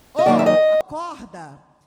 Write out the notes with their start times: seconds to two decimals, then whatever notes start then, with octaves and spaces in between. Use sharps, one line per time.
0.19 D#5
0.26 F#2 D#3 F#3 A#3 D#4 D5
0.39 E5
0.46 D#5